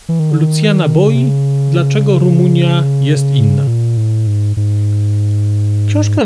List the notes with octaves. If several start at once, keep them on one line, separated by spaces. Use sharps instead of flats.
E3
D#3
D3
D#3
D3
C#3
C3
C#3
A#2
A2
G#2
G#2